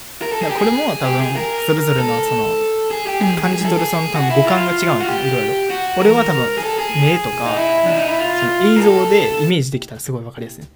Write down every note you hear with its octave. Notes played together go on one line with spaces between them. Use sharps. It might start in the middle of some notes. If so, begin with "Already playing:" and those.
A#4
A4
G#4
G4
G#4
G4
G#4
A#4
A4
G#4
G4
G#4
G#4
G#4
A4
G#4
F#4
E4
F4
F#4
G4
F#4
A#4
G#4
A4
G#4
D#4
E4
D4
D#4
E4
F4
A#4
A4